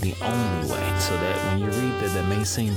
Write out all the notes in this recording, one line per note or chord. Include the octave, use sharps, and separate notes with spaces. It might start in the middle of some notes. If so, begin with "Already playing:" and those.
B2 G3 B3
B2 G3 D4
A2 G3
G2 D3 G3 G4
B2 G3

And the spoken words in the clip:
the only way. So that when you read that, that may seem